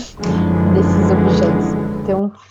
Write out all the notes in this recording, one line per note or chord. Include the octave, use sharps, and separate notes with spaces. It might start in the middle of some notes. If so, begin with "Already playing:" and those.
F#2 D3 E3 F3 G#3 B3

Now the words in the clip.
desses objetos. Então,